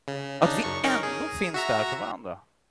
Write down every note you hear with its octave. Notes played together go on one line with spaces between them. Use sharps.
C#3
C#3 D4 D#4
F#2 C#6
C#4 D#4 A#4
G#4
F#4 E5 A#5